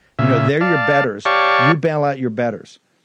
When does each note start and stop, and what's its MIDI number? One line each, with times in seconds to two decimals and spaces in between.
0.19 0.48 46
0.19 0.48 49
0.19 0.48 76
0.61 1.04 74
0.61 1.04 77
0.61 1.04 81
1.25 1.72 67
1.25 1.72 73
1.25 1.72 74
1.25 1.72 77
1.25 1.72 81
1.25 1.72 85